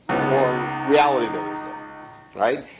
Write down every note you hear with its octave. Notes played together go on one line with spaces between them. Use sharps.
C#2 B3 D#4 D#6